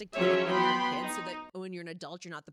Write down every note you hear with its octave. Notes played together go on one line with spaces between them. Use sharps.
F3 F#3 C#4 G#4 C#5 E5
B3 G5 B5 C6
D#4